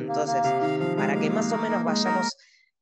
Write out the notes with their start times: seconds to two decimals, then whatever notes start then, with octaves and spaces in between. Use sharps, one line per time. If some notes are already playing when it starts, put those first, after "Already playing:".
Already playing: C3 D#3
0.09 A#3
0.27 A#3
0.44 C3 F5
0.61 D#3 F5
0.80 F3 F5
0.97 G#3 F5
1.15 A#3 F5
1.33 A#3 D#4
1.50 A#3 A#4
1.68 A#3 D#4
1.86 G#3 D#4
2.04 G#3 A#4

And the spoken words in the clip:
Entonces, para que más o menos vayamos